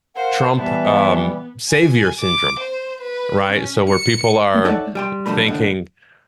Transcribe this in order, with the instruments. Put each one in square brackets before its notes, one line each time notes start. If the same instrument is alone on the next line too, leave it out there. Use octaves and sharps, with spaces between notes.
[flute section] A#4 F5 F#5 [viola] C5
[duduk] E3 [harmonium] G3 [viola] B3 [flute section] E5 A5
[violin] G#5
D6
C5
B4
C#4
C#7
[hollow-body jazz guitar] D#4 A4 C#5 D5 E5 F#5
G3 G5 C6
D3 F3 G3 A3 B5
D#2 A2 D3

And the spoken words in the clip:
Trump um, savior syndrome, right? So where people are thinking,